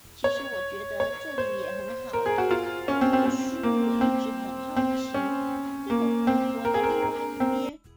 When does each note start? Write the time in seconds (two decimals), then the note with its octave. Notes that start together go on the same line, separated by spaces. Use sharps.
0.24 C#5
1.00 C#5
1.38 C5
2.13 A#4
2.26 G#4
2.38 F#4
2.51 F4
2.88 C#4
3.01 C4
3.13 C4
3.26 C4
3.63 A#3
4.01 C4
4.77 C4
5.14 C#4
5.90 A#3
6.27 C4
6.65 A#4
6.74 G#4
6.84 A#4
7.02 A#4
7.40 C4